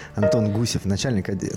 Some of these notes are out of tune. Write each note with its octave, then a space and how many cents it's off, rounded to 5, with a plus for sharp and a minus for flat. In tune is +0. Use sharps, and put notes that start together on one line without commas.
A#4 +0 D#5 +0 A#5 -45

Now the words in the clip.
Антон Гусев, начальник,